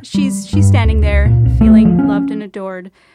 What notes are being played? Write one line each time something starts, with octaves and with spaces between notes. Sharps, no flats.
G3
G2
C#2
C#2
A#2
C2
A3
F3
C#4